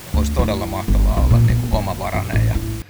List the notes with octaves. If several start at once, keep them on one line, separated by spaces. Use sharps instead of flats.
D2
E4
G1
B1
A#2
B3
A#3
F#2
A1
E4